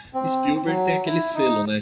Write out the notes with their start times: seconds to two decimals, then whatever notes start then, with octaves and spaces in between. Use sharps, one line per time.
0.14 C4
0.66 F#3
1.06 E4
1.35 D#4